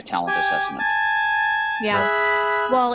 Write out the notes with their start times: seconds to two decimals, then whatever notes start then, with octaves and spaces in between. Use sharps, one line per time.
0.27 G4 G#5
0.79 G#5 A5
1.94 G#4 E5 B5 F#6